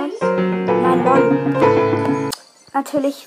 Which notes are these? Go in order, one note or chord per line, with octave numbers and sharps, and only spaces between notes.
F#3 A#4 C5
F#3
F#3
A#2 A4 B4
F3
A#2
B4
C#3 A#4 C5
C#3
C#3
C5
A2 A4 B4
A2
A2
C#3